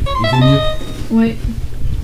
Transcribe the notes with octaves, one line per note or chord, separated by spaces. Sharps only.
C#5
C6
E5
A5
D#5